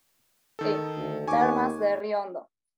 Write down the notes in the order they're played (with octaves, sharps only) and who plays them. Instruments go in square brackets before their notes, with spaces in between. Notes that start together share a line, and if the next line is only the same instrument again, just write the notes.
[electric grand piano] D#3 A4
[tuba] D2
[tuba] D#2 [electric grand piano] G#5 C#6 D6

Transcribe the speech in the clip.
Sí, Termas de Rio Hondo.